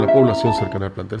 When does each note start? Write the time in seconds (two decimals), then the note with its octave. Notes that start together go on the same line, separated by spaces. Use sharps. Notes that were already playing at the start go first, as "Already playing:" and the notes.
Already playing: C#4 E4 G4 A#4
0.08 E5
0.27 A#5
0.46 A5
0.58 F5